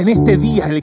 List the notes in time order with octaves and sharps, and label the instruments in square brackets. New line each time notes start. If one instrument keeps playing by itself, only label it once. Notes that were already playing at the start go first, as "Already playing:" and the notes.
[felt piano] D2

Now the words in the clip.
en este día le